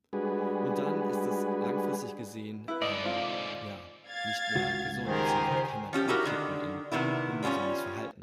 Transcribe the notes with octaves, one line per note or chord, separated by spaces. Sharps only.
G3 G#3 D4 F#4 G#4 B4
E4 B4
G#2 D3 D5 D#5
C4 F4
F5 G#6 A6
C#2 F#4
D#3 G4 G#4 A#4 C5
F3 C#4 F#4 G4
D#4 E4 F#4 G4 A#4
D3 D#3
C3 D#3 B3 E4
F3 G3 B3 C#4 F4